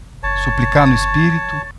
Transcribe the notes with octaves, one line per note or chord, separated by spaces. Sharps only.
F#1 C#5 A5